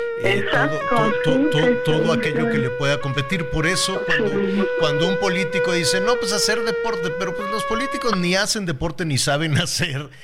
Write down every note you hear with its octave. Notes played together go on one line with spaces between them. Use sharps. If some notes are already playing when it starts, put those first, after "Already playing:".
Already playing: A#4
D#5
C#5
B4
B4
A#4
B4
C#5
B4
C#5
B4
A#4
B4
B4
B4
A#4
B4
C#5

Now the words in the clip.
eh, todo, todo, aquello que le pueda competir. Por eso, cuando, cuando un político dice, no, pues hacer deporte, pero pues los políticos ni hacen deporte, ni saben hacer,